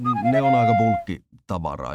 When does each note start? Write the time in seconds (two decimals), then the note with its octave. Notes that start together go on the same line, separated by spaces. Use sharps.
0.05 D#6
0.15 G#5
0.24 F5
0.33 E5
0.42 F5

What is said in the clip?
Ne on aika bulkkitavaraa.